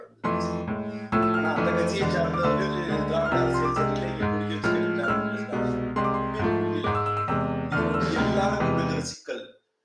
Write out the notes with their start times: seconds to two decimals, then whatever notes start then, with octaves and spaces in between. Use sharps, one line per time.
0.24 F2 E3 A3 C6
0.67 A2 G#3
1.12 A2 F3 A3 E6
1.23 E6
1.34 F6
1.45 F6
1.56 F2 E3 A3
2.00 E2 D3 G#3
2.34 D6
2.43 D2 D3 A3 E6
2.88 D2 D3 G#3
3.25 F6
3.31 C2 C3 F3 E6
3.54 C6
3.65 D6
3.76 C2 C3 G#3 E6
4.20 G#2 G#3
4.63 A2 F3 G#3 F6
5.03 F6
5.08 A2 G#3 E6
5.52 C2 B2 G#3
5.96 C2 C3 G#3 C6
6.04 D6
6.14 C6
6.39 G#2 F3 A3
6.84 G#2 G#3 D6
6.95 E6
7.06 E6
7.17 E6
7.28 E2 C3 G#3 E6
7.72 E2 D3 A3 F6
7.94 E6
8.16 D2 C3 G#3 F6
8.60 E2 C3 E3 G#3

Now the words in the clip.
இருந்துச்சு. ஆனா அந்த கட்சியை சார்ந்தவர்கள் திராவிட அரசியல் சரியில்லை இங்க குடிக்க வச்சு கெடுத்துட்டாங்கன்னு பேசுறாங்க. எனக்கு ஒண்ணுமே புரியல. இது வந்து எல்லாருக்கும் இருக்கிற சிக்கல்.